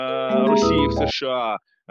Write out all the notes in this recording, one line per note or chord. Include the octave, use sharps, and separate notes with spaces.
A#4
G#3 A#3 C4 G4 E5
G#4 E5 A#5
D2 A2 E4 B4 D#6 E6
B4 B5
C#5 D#5 F5 G5 G#5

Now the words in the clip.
Росії в США